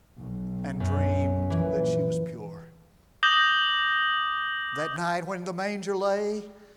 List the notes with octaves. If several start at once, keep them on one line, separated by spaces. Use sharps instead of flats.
B1
F#2
A#2 E3
D6 D#6 G6 A#6 F#7 G7